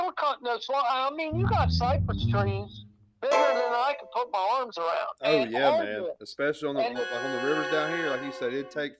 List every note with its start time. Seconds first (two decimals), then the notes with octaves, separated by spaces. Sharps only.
1.33 A#2
1.44 F#2
1.60 E2
1.82 F#2
1.96 A1
2.09 G2
2.21 A#2
2.38 G#2
3.31 A4 C5 E5
6.95 F#4 C5 G#5 F#6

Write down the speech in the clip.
were cutting those swamps. I mean, you got cypress trees bigger than I could put my arms around. oh And yeah, man. hardwood. Especially on the And- like on the rivers down here, like you said, it'd take